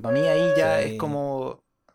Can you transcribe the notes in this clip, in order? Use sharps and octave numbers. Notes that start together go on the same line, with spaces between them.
C#5